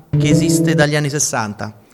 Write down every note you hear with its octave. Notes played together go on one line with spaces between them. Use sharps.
D3
D#4
E3